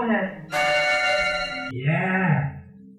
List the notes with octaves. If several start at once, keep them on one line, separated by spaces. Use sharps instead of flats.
D5 F#5 F6 B6 C7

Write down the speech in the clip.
ahead. yeah,